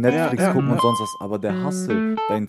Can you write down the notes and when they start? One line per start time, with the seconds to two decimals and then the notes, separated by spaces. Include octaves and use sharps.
0.08 B3
0.38 F#3
0.59 C#3
0.79 C6
1.49 F#3
1.90 A3
2.17 A4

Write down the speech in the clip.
Netflix Ja, ja, gucken und sonst was. Aber der Hustle, dein